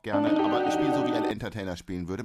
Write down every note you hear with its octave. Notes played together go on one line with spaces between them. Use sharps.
D4
D#4
G4
F#4
D#4
D4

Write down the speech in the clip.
gerne, aber ich spiele so wie ein Entertainer spielen würde.